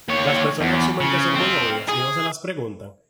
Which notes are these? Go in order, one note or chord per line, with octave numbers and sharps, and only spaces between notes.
D#2 C#5
E2
C#3
C4 F4
G#4